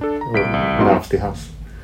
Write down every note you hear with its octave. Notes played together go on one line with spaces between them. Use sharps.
D4 A4
A#5
C2 B6 D7
C2
A#1 F#2 B3 D#4 F#4 C6